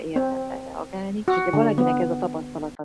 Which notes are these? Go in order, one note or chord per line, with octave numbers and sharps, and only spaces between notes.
C4
F#4
D3
B3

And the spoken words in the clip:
érdemben reagálni. És hogyha valakinek ez a tapasztalata